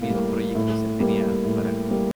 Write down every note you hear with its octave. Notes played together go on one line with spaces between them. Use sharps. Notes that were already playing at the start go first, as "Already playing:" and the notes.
Already playing: A2 G3 A#3 F5
G3 A#3
A2
G3 A#3
A2
G3 A#3